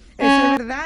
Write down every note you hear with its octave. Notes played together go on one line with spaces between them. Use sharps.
C#4